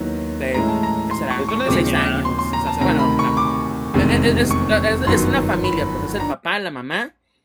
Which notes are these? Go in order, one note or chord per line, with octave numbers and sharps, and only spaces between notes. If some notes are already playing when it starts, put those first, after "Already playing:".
Already playing: D#2 D#3 F#3 B3 E4
A2 E3 G#3 C#4 E4 A#5
A5
A#5
C6
C#6
C#6
D#2 C#3 F3 G#3 C4 D6
D6
C6
C6
A#5
A5
D2 C3 D#3 A#5
B5
C#6
D6
F1 E2 C3 D#3 G#3
C#6
G1 F#2 D#3 F#3 B3 C6
B5
D4 A#5